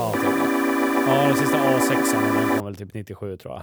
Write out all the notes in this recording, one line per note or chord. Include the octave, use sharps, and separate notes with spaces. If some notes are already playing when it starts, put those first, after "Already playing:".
B3 C#4 E4 G4 D5